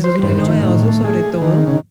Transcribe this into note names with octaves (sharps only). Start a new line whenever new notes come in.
C5
G2
D#3
A2
A3
G#4
D#3
C#3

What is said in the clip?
Eso es muy creo yo. novedoso, sobre todo